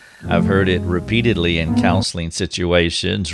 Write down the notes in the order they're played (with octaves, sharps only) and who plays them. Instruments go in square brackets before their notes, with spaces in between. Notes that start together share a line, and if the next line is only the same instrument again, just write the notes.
[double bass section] F2 C3 F3 A3
F#2 G#3
C2
G#2 A#3 B3